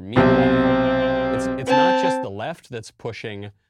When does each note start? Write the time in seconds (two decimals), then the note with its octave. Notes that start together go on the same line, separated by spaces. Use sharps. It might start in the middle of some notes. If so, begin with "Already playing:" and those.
0.16 B1 C3 C4
1.67 C4 A5